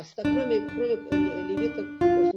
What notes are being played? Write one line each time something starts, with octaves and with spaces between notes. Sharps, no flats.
D4
D4
D4
D4
F4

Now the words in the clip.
оста... кроме, кроме левитов больше